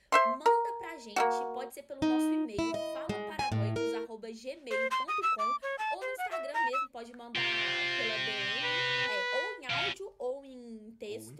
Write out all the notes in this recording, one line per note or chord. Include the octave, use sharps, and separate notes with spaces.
C5 E5 C6
A#4
A#3 C#4 F#4
D#4
E4
D#5
G#3
G#5
A2
A#4
C5
C6
D#6
E6
D6
C#5
A5
C5
F#5
E5
A#5
E6
C4 F4 G4
B4
B2 C#4 F5